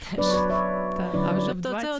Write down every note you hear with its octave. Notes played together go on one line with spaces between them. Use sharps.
F#3 B3 D4 B4 D5
C#5
B4 D5
C#5 E5
D3 F#3 C#4 E4 B4 D5
D5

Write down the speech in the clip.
теж. Так, а вже тобто в 20...